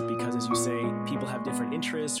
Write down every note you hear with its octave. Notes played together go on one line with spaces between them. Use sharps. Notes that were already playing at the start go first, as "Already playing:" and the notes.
Already playing: A#2 D#6
B3
A#2 C#6
G#3
G#3
B3